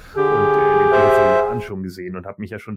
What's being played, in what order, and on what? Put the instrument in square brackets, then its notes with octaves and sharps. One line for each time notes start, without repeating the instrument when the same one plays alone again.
[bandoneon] D3 [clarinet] G4 [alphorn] G#4
[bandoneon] C5 E5